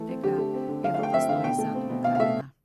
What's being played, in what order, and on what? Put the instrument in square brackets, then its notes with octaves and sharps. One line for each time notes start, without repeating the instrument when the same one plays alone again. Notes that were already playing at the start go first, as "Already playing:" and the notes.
Already playing: [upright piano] E3 A3
C4
D3 G4
A3
C4
D3
D3 F5
F5
A3 G5
C4 E5
D3 F5
B2 G5
A3
C4
B2
B2 F5
F5
A3 E5